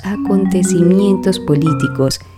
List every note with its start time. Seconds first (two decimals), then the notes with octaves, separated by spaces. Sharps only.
0.15 C#4
0.27 F#3
0.45 G3
0.65 F#4
0.82 B4
0.99 B3
1.12 A#5
1.34 A#4
1.49 C#4
1.67 C3
1.80 F6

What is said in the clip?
acontecimientos políticos